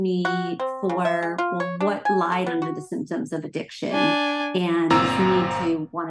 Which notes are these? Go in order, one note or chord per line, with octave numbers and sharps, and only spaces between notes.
F#4
C4
C#3
E5
G#3
F4
C#5
D4
G#5
A4
B3
F#4
D4 G#5
G1 A#2 C4 A#5 E6